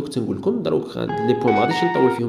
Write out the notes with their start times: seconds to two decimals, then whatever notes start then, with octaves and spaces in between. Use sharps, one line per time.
1.09 G#4
1.48 F#5
1.71 A#5
1.95 A#4